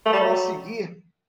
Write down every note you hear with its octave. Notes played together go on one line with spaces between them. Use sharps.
A3
G3
F#3